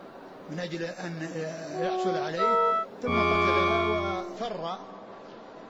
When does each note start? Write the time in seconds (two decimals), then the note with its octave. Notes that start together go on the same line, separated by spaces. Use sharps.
1.74 F#4
2.39 A#4 E5
3.08 F2 G#3 F4 C#6 D6